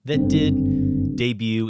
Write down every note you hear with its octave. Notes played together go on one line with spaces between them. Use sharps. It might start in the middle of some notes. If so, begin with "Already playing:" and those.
F#1 G2 D3 C4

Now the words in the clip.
that did debut